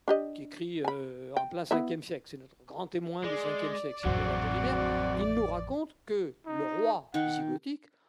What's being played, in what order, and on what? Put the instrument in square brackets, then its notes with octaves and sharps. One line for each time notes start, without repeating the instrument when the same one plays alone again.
[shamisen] D4 G4 D#5
G#5 B5
G5
B3 E4 E5
[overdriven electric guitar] G#3 [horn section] D5
[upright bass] A1 F2 [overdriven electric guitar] F#3 C4 [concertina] F#4
[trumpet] D#4
[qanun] D#3 D#4 [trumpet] F#5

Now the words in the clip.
qui écrit euh, en plein 5e siècle, c'est notre grand témoin du 5e siècle, Sidoine Apollinaire, il nous raconte que le roi visigothique,